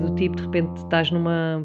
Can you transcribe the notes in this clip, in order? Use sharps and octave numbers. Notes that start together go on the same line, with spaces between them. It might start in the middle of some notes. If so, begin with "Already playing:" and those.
Already playing: F2 F3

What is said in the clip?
do tipo, de repente estás numa